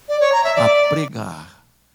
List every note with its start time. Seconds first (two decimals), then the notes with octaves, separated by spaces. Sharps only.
0.08 D5
0.20 C#5
0.32 A#5
0.44 E5
0.56 D5